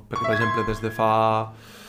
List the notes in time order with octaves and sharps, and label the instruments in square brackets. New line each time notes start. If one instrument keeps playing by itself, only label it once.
[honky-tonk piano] C#6
E5
G#6
C6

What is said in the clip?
Perquè, per exemple, des de fa